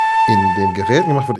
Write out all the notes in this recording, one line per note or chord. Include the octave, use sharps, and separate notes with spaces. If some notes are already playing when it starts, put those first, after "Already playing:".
Already playing: A5
A5
A5
G#5